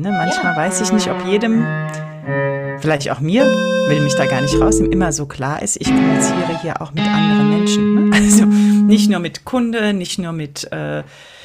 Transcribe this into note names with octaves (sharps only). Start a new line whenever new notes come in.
F#5
F#3
D#3
C#3
F#3 A3 C5
G1 E4 A4
C#2 D#3 F#3 C4 E5 G#5 A5
G#3 G#4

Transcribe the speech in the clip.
Ne? Manchmal ja. weiß ich nicht, ob jedem, vielleicht auch mir, will mich da gar nicht rausnehmen, immer so klar ist, ich kommuniziere hier auch mit anderen Menschen. Ne? Also nicht nur mit Kunde, nicht nur mit äh,